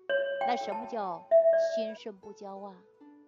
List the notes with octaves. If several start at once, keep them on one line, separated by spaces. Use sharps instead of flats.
C#5
G5
A5
E5
D5